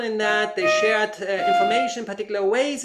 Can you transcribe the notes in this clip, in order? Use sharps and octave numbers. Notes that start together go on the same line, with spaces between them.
F5
D#5
F5